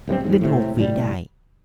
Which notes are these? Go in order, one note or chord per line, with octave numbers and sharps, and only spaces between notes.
D1 G2 G3 C4
E2 G#2
A2 C3
F1 A2 G3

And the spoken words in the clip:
linh hồn vĩ đại,